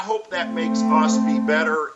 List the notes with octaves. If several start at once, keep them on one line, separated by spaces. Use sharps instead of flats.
A3 C4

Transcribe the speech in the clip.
hope that makes us be better